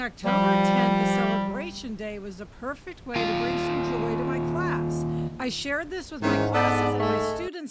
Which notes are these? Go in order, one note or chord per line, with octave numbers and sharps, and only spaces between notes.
F3 G3
D#2 F4
G#2 D#3 E3 C#4
B3 A4 D5
G#3 A3 A4